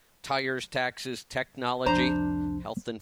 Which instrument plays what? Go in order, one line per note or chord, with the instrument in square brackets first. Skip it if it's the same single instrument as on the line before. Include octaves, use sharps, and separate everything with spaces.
[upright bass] C2 F2 [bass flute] D4 [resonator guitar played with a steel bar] C5 A#5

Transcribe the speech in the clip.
tires, taxes, technology, health and